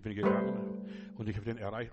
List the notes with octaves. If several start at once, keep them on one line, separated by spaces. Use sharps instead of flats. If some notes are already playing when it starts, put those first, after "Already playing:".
G3 A3 B4 C5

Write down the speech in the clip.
bin gegangen und ich habe den erreicht,